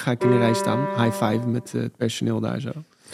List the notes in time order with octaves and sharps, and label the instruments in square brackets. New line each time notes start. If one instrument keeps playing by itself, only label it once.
[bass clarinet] G3 [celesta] F#4 G4